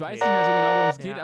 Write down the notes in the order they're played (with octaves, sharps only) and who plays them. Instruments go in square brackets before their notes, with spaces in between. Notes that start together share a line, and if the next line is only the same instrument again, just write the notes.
[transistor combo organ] A#4 D5 F#5 A#5